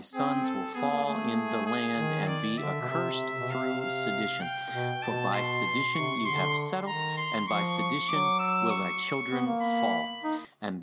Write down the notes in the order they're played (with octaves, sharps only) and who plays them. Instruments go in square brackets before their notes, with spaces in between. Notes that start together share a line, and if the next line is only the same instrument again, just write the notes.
[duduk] C4 [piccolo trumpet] G#4
[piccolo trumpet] A4
[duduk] B3 [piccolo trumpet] G#4
[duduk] A#3
[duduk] A3 [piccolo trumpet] G#4
[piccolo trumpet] G#4
[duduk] D#3
[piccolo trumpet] D5
[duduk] D3 [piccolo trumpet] E5
[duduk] B2
C3
B2
[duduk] C3 [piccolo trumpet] F5
[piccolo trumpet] F5
G5
[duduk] B2
[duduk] B2 [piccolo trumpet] A5
[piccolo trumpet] C6
[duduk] C3 [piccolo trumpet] C#6
[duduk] D3 [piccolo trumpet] C6
[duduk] D#3 [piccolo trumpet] A#5
[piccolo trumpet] C6
[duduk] F3 [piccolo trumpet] C#6
[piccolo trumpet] C#6
[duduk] F#3 [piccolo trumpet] D6
[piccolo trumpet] E6
C#6
[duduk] B3
A#3
[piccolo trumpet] B5
[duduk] D#4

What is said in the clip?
sons will fall in the land and be accursed through sedition. For by sedition ye have settled, and by sedition will thy children fall, and